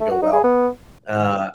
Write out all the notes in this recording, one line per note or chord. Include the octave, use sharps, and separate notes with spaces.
A3
F#4
D#4
G#4
B3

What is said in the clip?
go well. Uh,